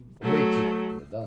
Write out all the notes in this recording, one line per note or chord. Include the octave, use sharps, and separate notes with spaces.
F#3 A3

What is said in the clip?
В этих, да.